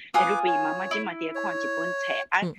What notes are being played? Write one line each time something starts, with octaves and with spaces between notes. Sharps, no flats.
F4 B4 G#5 D6 D#6
C#5
E4
C#5